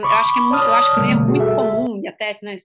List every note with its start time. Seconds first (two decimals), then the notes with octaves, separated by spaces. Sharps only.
0.03 B5 C#6 D6
0.51 C#5 D5 A5 D#6 F6
0.97 B2 D3 G3 A3
1.28 F#4 G#4
1.40 A4 E5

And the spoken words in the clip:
Eu acho que é muito, eu acho que um erro muito comum e até né,